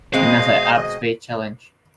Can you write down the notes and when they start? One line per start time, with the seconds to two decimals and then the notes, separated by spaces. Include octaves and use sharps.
0.14 B2 G#3 C4 D#5 F5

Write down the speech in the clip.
en NASA App Space Challenge?